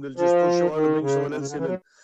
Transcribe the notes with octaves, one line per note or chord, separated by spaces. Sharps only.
F3
D#3
C#3
C3
C#3
D3
E3
F#3